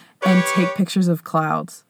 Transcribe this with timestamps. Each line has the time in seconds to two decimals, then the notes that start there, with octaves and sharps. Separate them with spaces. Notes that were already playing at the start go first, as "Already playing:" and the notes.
0.22 G4 B4 C#5